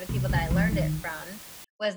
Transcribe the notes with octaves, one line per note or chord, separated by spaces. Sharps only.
C3
C#3
F3
D#3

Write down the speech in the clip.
the people that I learned it from, was